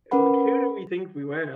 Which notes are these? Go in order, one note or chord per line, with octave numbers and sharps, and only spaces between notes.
C#4 A#4 B4 F#5 B5